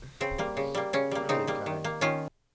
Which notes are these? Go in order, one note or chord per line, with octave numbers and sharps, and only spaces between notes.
C#3 C4
G3 A#3
C#3
G3 A#3
C#3 C#4
G3 A#3
C#3 C4 D#4
G3 A#3
D#3
A#3
D#3 C#4 F4